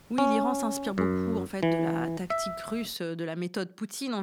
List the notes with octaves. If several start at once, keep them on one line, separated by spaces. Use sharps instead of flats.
C#4
F#2
E3
E5